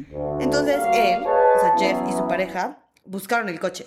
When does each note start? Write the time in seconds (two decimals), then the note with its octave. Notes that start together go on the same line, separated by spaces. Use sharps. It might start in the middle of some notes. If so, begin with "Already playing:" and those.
0.11 D2
0.73 G3 A#3 F#4 F5
1.26 G#4 B4 C#5 D#5 A5
1.74 E3 F#3 B3 C#4 E4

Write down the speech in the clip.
Entonces él, o sea, Jeff y su pareja, buscaron el coche.